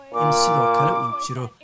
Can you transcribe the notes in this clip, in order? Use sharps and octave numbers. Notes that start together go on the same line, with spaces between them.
A#2 D6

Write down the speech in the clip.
in sidoo kale uu jiro